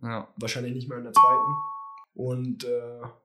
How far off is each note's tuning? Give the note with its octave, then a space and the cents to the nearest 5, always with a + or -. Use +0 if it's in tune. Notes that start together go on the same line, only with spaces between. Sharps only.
A5 +15 C#6 +0